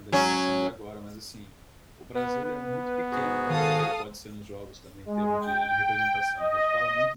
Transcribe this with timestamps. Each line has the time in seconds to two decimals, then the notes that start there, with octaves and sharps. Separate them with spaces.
0.12 F#3 C#4
2.15 B3 B4
2.45 B3
3.12 G#2 F#4 G#4
3.50 D#3 A4 F5 D#6
5.06 G#3
5.40 G5
6.37 D#5